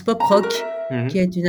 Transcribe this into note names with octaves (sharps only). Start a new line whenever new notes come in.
A#5
F#4
A#4
E5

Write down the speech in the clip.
Pop Rock, mmh qui est une